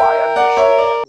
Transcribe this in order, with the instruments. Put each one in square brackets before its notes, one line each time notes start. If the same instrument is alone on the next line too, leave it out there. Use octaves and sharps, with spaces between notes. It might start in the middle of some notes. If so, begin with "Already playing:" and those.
Already playing: [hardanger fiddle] A#4 [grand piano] E5 G5
[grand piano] D5 F#5
C#5 E5
D5